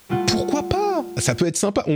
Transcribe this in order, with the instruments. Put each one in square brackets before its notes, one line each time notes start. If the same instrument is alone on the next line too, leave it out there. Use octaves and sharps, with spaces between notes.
[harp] G3 A3 F4 F#5